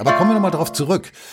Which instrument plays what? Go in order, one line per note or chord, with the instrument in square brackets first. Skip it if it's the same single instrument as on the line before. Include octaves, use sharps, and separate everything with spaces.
[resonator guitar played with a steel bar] A3 F4 D5 F5